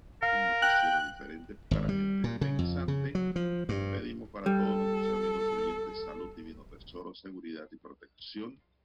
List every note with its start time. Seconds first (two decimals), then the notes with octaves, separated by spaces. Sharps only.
0.23 A#4 F5
0.62 G5 F#6
1.71 G#1
1.89 G3
2.24 A#2
2.41 C#3
2.59 F2
2.88 C#3
3.15 F#3
3.36 F3
3.69 G2
4.46 G3 A4